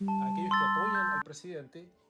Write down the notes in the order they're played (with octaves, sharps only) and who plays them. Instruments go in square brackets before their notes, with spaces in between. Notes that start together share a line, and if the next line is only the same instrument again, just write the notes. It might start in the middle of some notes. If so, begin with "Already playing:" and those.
Already playing: [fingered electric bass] G3
[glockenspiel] A5
C6 E6 A6
G6